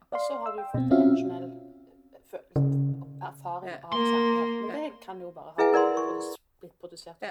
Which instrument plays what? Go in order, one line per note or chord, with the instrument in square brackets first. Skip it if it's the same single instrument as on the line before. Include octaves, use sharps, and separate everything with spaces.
[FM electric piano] D5 F5 C6
E6
G5
B2 C4
C4 C#4 F4 F#4 E5 F5
[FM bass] C#3
[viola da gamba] A#3 [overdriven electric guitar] C6
[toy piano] E4 G#4 B4 E5 F#5 G#5
E4 A#4 D5 F#5 C6
C#6